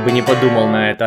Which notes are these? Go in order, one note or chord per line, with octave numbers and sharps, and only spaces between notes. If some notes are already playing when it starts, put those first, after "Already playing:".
Already playing: A2 F#3 A3
F#4
D3 F3 G#3 F#4